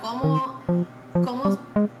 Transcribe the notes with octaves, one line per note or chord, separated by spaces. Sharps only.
D#3
F3
F3
G3
G#3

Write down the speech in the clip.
¿cómo, ¿cómo